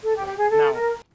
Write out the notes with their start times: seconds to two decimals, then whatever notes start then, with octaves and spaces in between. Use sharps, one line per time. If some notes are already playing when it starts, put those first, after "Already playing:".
0.02 A4
0.15 G4
0.26 G4
0.37 G#4
0.49 A4
0.72 A#4